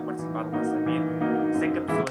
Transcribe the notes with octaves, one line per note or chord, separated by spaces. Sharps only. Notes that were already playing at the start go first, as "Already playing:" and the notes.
Already playing: E3 A#3 D#4 F#4
E3
A#3 D#4 F#4
E3
A#3 D#4 F#4
F#2
E3 G#3 B3 E4